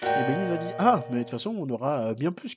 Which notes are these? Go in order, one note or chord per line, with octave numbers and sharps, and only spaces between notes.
A#2 F#4 D#5 G5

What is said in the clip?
Et Benny lui a dit Ah, mais de toute façon, on aura euh, bien plus